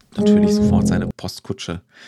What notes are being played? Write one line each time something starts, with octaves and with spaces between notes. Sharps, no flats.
G#3
F1